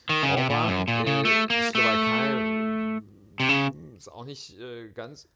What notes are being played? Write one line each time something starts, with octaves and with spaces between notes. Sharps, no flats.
D#3
C#3
C3
A#2
A2
F#2
A#2
C#3
A3
A#3
A3
C3
C#3